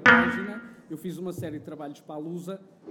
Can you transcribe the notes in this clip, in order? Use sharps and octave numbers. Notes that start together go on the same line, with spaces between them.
A#3 B3